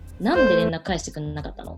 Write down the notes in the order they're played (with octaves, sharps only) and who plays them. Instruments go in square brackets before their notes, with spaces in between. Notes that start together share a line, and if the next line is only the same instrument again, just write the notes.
[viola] A3 [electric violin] C5